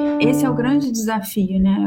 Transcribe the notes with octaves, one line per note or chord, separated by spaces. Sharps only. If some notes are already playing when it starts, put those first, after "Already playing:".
Already playing: D4
D3
D3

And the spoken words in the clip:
esse é o grande desafio, né?